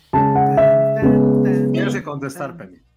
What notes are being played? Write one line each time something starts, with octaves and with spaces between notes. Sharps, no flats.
C#3 G#3 C#4 A5
F#5
E5
C#3 G#3 B3